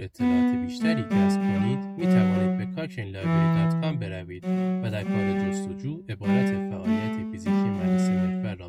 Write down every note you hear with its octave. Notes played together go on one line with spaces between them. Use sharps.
B3
A3
G3
G3
F#3
E3
F#3
G3
G3
A3
G3
F#3